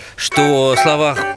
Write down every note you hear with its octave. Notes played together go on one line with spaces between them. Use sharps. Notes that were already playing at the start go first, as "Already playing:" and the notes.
F#4 C#5 E5 G5
F#4 C#5 E5 G5
D4 G4 C#5